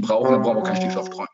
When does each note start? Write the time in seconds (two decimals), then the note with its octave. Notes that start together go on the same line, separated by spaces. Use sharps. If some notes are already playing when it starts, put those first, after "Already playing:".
0.22 C3
0.61 F#3